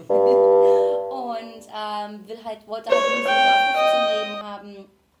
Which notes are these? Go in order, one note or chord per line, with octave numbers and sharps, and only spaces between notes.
G2
C#5
G5
D#5